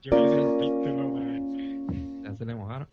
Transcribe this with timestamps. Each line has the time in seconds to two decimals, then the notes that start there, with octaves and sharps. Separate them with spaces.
0.12 A#3 C#4 F4 A#4 D5